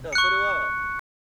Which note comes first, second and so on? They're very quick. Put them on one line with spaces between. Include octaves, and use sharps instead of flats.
C#7 F#6 C#6